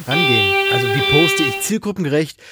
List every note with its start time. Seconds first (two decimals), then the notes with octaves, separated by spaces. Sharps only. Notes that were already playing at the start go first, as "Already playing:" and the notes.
0.12 G4
0.98 G4